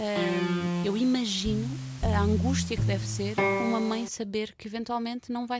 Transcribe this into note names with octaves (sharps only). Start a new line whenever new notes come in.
F3
C3
F2 F3
A2 G#3
G3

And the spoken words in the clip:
hum, eu imagino a angústia que deve ser uma mãe saber que eventualmente não vai